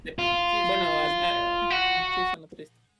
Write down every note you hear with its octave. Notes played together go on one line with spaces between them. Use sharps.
F4
F#4